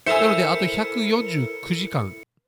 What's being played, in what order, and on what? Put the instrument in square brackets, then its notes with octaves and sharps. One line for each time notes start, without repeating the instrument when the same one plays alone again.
[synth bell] E4 A4 A#4 [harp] C5 E6 [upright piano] E5 G#5 [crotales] C#7